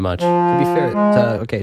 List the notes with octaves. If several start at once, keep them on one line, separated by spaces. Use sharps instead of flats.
F3
G#3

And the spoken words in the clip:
much. To be fair, to, okay,